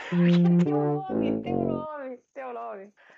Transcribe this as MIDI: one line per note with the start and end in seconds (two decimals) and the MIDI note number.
0.13 0.63 53
0.66 0.95 50
1.09 1.35 33
1.45 1.75 30